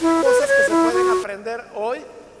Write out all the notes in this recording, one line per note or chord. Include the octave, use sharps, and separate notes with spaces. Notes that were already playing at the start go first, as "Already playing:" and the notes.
E4
B4
D5
C#5
E4
F#4